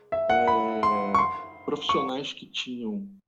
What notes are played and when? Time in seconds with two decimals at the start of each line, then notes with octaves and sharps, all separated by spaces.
0.12 E5
0.30 F#5
0.48 B5
0.83 C6
1.14 C#6
1.19 C6
1.89 C#6